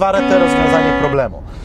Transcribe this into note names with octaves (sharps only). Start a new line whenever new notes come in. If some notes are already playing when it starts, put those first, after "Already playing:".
B3 C#4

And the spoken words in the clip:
warte rozwiązanie problemu.